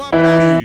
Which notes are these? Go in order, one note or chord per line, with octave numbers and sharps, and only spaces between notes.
E3 E4